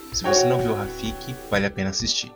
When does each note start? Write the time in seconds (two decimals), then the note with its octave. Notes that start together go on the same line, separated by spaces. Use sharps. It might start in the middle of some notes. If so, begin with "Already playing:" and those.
0.24 F#4 C#5 G5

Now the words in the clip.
Se você não viu o Rafik, vale a pena assistir.